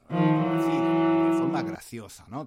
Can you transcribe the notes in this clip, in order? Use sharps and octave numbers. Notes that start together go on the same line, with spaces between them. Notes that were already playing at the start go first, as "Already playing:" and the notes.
D#3 F3
E3 F#3